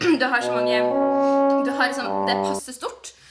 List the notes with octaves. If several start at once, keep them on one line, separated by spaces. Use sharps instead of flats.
B2
C#4
G2